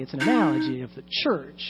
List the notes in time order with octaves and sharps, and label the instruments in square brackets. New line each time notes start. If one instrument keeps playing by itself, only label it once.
[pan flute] D#4